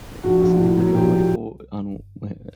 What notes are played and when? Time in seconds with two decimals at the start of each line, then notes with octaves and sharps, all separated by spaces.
0.23 A#1 F#4
0.41 A#1
0.59 A2
0.77 F#3
0.94 A#1 G4